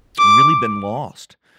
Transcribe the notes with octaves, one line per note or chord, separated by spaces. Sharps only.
D6